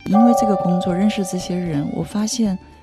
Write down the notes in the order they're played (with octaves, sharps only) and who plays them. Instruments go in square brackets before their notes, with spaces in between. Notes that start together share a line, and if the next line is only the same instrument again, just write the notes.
[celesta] C#5 D5 F#5 G5 D6